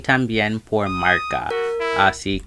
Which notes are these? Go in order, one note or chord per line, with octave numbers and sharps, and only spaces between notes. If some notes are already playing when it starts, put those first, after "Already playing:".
D#6
F#4 A#4
E4